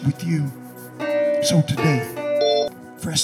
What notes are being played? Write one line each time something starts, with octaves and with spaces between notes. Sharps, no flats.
D4 D#4
A#3 F4 A4
D4
A4 F5